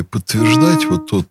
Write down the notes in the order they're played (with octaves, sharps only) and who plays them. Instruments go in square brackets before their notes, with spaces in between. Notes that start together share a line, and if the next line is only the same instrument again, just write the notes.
[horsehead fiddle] D#4